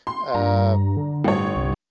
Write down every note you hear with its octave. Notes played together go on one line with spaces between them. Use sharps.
C6
G2 A#5
D3
G1 A2 C#5
C2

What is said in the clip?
uh,